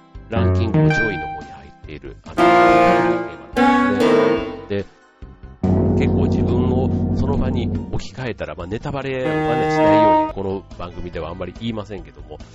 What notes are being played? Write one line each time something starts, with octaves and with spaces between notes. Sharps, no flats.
F#2
D#3
G5
A#2 F3 E4 F4
B3 C#4
A2 D#3 C4 E4
G#1 F#2
D#3
D#4